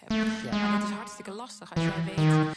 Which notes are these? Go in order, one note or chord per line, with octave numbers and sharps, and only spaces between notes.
A3
G#3
E3
D#3